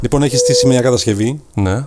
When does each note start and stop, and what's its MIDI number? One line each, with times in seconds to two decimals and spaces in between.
0.33 0.74 71